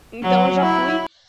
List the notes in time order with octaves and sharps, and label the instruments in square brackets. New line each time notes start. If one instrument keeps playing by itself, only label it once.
[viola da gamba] F#3
E4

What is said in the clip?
Então eu já fui